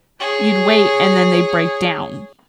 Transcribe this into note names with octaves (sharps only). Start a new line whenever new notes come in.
G#4 C#5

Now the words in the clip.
you'd wait and then they break down.